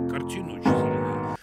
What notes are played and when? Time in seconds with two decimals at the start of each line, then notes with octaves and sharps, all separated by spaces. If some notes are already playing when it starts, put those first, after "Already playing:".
Already playing: F2 C3 F3 A3
0.66 A#1 G#2 D#3 F#3 B3